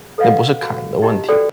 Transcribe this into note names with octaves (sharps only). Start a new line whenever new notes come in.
A4 B4 D#5 F5 F#5
F#4
D#4 E4 G4 D#5
F#4 A4 B4 D5 G5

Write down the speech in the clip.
那不是坎的问题，